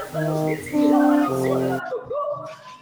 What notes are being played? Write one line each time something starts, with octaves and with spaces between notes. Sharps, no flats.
D#3
C4 D4
F2 C3